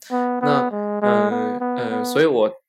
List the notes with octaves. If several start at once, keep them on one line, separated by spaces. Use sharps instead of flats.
B3
B3
G#3
G#3
B3
B3
B3